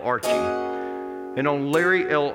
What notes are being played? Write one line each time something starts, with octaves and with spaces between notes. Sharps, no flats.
A#3 C#4 F#4 G#4 D#5 F#5
F#4